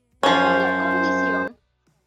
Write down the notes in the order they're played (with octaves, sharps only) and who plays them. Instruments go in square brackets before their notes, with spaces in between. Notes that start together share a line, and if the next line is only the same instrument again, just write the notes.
[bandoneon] F#2 C5 [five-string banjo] F3 C#4